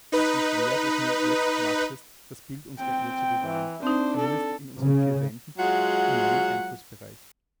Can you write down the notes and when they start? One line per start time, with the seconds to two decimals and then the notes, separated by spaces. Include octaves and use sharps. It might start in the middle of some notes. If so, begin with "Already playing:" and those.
0.12 D#4 B4
2.79 C4 G5
3.44 E3
3.83 C4 D4 D#4 C5
4.16 A4
4.80 C#3
5.58 F#3 G#3 F4 F#5